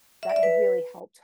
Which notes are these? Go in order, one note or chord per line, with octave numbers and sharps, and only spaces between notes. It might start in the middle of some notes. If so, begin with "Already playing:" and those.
E5
D5
E5
B4